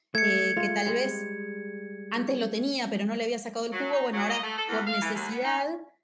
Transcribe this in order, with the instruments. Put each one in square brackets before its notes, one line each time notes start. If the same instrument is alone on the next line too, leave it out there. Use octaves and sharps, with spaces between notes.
[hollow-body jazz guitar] A3 [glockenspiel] G#6 C#7
[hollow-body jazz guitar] G#3 A3 F4
G3 G#3
[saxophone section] F#3
D#4
F#3
D#5
A3
A4
E2
F5
E3
D#2
B3
D#4